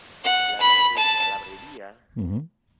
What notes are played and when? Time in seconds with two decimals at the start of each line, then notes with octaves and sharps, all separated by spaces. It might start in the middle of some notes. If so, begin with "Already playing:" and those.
0.24 F#5
0.61 B5
0.97 A5